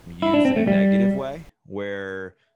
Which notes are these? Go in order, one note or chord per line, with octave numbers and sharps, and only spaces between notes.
E4
D4
C4
A3
G3